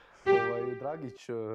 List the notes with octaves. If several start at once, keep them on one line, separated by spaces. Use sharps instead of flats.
G4